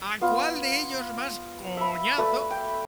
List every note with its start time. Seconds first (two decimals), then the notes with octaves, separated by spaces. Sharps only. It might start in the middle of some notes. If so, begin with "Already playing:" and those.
0.21 B3 F4 F#5
1.77 E5 B5
2.18 A3 B4 D5
2.51 G5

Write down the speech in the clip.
¿A cuál de ellos más coñazo?